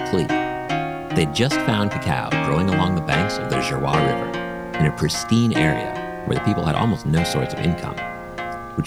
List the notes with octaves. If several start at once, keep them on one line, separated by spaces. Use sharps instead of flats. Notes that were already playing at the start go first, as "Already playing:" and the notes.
Already playing: C3 D#4 F#4
C3 D#4 F#4
D#3 C#4 F4
D#3
C3 C4 D#4
C3
D#3 A#3 C#4
D#3
A#2 G#3 C4
A#2
F3 A#3 C#4
F3
A#2
A#2
F3 D#4 F#4
F3
A#2
A#2
F3 G#3 C4
F3
A#2
A#2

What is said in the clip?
plea. They'd just found cacao growing along the banks of the Juruá River in a pristine area where the people had almost no source of income. Would